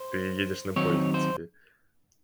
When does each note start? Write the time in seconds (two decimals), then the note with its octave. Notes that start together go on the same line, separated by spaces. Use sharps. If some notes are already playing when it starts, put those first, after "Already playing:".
Already playing: C5
0.76 D#3 F#3 C4 D#4 C#5
1.14 C5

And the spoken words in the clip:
Ты едешь на поезде теперь.